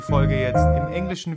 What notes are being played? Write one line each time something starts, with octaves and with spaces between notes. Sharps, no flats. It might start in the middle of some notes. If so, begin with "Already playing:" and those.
Already playing: D#5
G#1 G#2 D#3
D#2 D#3 C5 F5